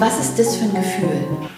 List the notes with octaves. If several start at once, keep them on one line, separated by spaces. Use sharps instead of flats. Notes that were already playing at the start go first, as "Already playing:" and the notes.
Already playing: C2
C3
F#3 G#5
F#3 F#5
D#3 C5
D#3